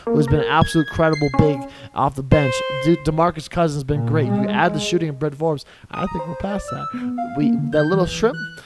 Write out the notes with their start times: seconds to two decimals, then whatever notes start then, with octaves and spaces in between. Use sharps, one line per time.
0.07 A#3
0.28 A#4
0.61 G#6
1.13 C7
1.34 C#4
2.32 C5
3.93 A#2
4.26 G#3
5.93 D#6
6.07 A#5
6.19 C5
6.50 D5
6.68 E6
6.94 B3
7.18 F5
7.42 A#3
7.58 D3
7.73 G6
7.93 E3
8.34 F#6